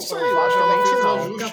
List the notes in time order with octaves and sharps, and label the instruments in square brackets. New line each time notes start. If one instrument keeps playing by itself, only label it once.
[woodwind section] B4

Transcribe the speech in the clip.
sei, eu acho que ela fez não. ajuste.